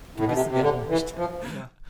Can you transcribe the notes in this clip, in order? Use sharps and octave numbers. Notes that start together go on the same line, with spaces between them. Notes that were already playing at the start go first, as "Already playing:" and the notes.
A2
B2
C3
C3
D3
E3
F3